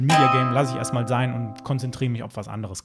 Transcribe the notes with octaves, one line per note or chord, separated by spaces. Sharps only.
C4 E4 D#5 G5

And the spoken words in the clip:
Media Game, lasse ich erstmal sein und konzentriere mich auf was anderes.